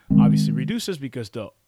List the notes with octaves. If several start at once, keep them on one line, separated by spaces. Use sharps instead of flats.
D#3 G#3 C4